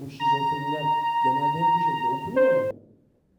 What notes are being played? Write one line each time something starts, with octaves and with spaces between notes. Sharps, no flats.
A#5
C5